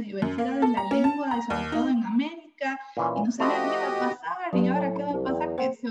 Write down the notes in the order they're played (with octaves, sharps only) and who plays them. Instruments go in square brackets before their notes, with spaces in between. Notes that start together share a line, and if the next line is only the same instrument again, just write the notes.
[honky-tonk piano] F#2
A#3
A4
A#5
C#4
A5
A#5
D#2
D#4
[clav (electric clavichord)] A#2 E3 C#4
[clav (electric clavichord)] F3 A3 E4 [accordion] F#4 G4 D#5
[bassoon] G2 [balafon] F#3
[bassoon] A2
C2
E2
[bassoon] C4 [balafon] C5 F#5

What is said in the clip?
diversidad en la lengua y sobre todo en América y no sabían qué iba a pasar y ahora qué va a pasar, que se